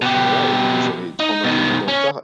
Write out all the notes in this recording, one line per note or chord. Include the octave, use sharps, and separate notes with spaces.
B2 G4
D#4
B2 D#3
C#4